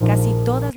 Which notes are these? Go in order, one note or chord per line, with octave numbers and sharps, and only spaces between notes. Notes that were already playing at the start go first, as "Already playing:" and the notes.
Already playing: A#1 A#2 F3 A#3 D#4